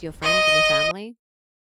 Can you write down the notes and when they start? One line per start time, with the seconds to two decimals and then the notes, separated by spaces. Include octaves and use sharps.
0.23 D#5